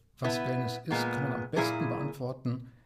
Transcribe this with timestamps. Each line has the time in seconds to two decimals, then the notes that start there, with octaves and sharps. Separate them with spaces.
0.24 B3 E4 B4
0.91 A#2 G#3 B3
1.56 A#2 A#3 E4 G#4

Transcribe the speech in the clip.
was Wellness ist, kann man am besten beantworten,